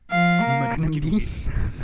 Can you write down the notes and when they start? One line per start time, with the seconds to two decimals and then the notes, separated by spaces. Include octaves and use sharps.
0.10 F3 F5
0.41 A#3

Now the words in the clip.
niemand An einem Dienstag?